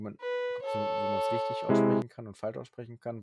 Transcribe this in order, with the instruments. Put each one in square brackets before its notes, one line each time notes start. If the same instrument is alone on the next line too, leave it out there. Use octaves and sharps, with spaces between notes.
[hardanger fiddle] B4
A4 C#5
[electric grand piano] C3 G#3 E4